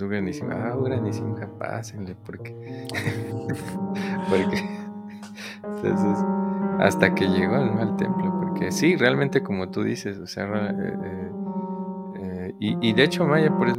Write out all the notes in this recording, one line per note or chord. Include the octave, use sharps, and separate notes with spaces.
D#3
D3
B2
A#2
A2
G#2
A#2
A#2
C3
G#2
A#2
A2
C3
D3
F#3
G3
G#3
G3
F#3
G3
G#3
G#3
G3
F#3
G3
G#3
F#3
G3
G3
F#3
D#3
F3
G3
G#3
G3
F#3
E3
G3
F#3
F#3
F3
E3
D3
G3
G3
F#3
G3
G3
G3
F#3
G3
G#3
G3
F#3
G3
F3
F#3
F3
F3
G3
F#3